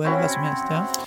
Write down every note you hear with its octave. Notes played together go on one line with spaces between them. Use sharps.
C4 C#4 E4 F#4